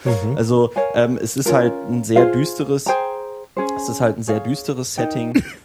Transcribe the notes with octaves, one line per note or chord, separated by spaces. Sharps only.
A#4 C#5 F5 A#5
A#4 C#5 F5 G#5
C#4 F4 A#4
F4 G#4 C5 F5
G#4 C5 G5 A#5
C#4 G#4 C5
G#4 C#5 F5
D#4 A#4 D#5 G5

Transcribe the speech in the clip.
Mhm. Also ähm, es ist halt ein sehr düsteres, es ist halt ein sehr düsteres Setting.